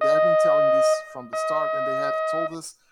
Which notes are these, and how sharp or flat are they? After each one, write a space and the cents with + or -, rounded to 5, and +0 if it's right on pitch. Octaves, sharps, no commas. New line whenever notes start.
D#5 +0
D#5 +30